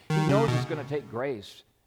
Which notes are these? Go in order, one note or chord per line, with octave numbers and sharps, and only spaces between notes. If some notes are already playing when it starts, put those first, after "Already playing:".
D#3
C#3
B2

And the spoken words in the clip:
He knows it's going to take grace